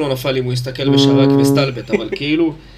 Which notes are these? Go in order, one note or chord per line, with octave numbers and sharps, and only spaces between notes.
C#3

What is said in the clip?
לא נפל אם הוא הסתכל ושרק וסטלבט, אבל כאילו,